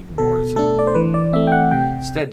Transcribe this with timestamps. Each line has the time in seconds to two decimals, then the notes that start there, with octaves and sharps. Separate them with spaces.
0.18 B2 A4
0.56 A3 D4 A4
0.79 D5
0.87 C5
0.94 E3 B4
1.14 D5
1.33 A3 C4 E5
1.47 G5
1.52 F#5
1.71 C3 G5